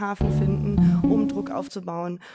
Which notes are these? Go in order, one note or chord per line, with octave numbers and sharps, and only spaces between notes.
D2
F3
C#4